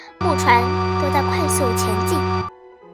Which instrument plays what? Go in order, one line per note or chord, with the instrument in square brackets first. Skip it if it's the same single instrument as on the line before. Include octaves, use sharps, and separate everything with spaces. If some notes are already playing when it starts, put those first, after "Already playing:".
[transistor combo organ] F#2 D6